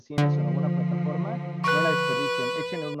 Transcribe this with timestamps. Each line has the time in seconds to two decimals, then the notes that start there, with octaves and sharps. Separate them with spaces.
0.18 D3 F3
1.64 B4 C#6 F#6